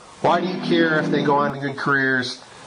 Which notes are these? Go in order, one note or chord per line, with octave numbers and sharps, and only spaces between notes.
E3 G3 B3 D4 F4
A3 D4 G4